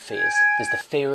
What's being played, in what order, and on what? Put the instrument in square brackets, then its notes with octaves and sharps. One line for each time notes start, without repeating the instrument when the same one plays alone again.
[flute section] G5 G#5 G#6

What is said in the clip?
fears there's the fear